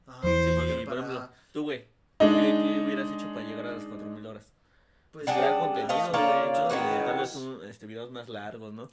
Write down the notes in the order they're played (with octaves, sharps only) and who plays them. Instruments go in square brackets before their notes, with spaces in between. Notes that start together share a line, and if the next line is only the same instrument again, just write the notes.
[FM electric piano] E2 E3 [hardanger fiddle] C5
[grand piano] G#3 D4 D#4
[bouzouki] G3 D4 G#4 F#5
A3 B4 D#5 F5
A#3 F4 C#5 D5
D#3 E3 F#4 B4